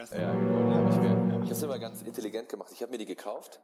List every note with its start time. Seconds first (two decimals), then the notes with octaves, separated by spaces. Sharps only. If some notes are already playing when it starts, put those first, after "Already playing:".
0.14 A#2 E3 F#3 G3 A#3